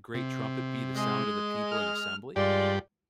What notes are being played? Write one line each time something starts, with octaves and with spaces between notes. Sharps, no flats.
C3
G#3
F6
G2 G#3 F4 G4 D5